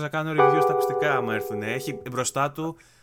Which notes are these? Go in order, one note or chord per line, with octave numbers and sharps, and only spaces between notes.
G4 G#4 B4 F#5 D6